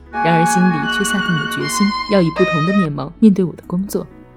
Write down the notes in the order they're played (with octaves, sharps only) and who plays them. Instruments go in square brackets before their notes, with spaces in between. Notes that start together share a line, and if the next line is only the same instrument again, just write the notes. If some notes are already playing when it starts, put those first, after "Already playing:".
[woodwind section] G#3 A#3 F#4 [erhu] G#5
[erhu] F#6
C6
D#5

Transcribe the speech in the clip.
然而心里却下定了决心，要以不同的面貌面对我的工作，